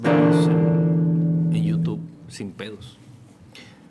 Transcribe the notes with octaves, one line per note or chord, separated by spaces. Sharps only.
E2 A#2 D3 A#3 D4